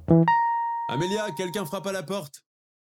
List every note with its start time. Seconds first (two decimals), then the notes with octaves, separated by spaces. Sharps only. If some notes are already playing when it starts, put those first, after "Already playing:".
0.11 E3
0.28 A#5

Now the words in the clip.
Amelia, quelqu'un frappe à la porte?